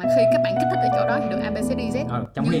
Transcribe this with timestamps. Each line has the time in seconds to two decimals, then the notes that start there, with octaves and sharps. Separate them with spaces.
0.03 B2 E5
0.30 B2
0.56 B2 F#5
0.74 F#5
0.83 A3
0.92 D5
1.09 A3
1.35 E2
1.61 E2
1.87 B2